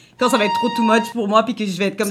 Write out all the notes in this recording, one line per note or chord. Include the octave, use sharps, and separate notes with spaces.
A#5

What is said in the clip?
quand ça va être trop too much pour moi, puis que je vais être comme,